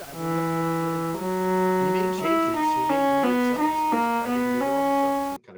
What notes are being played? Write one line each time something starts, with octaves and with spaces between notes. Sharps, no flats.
E3
F#3
E4
D#4
C#4
B3
D#4
A#3
B3
C#4